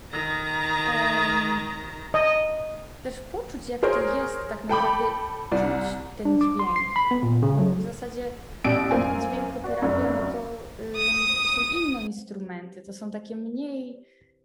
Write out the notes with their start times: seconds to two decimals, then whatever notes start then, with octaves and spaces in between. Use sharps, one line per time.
0.11 D#3 A#5
2.14 D#5
3.83 G#4 A#4 C5 C#5
4.69 A4 G5 B5 D6
5.52 C2 D5
6.25 D4
6.41 D6
6.59 C6
6.76 C7
6.96 B5
7.11 B3
7.23 A#2
7.42 C#3
7.59 F#3
8.64 A1 B2 G4 D5 E6 D7
8.91 F#2 A#3 C5 G#5
9.64 F#4 D5
9.82 F1 F#2 F#4
10.96 D#6